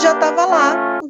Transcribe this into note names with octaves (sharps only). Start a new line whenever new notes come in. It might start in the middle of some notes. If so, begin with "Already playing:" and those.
Already playing: A#3 D4 G4
B4
A3 C#4 F4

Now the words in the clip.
já estava lá. O